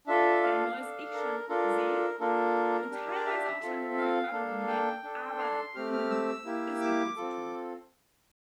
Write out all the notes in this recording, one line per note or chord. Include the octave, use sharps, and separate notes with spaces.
D4 F4 A4 E5
F5
D4 A4
A#4
D4 F4 A4 A#4
A#3 D4 F4 A4 A#4
D4 G4
D5
E5
C4 F4 A4
F5
A#3 D4 A4
G5
D4 A4
C6
A3 C4 G4 F6
F6
E6
A#3 E4 G4
D6
C4 F4 A4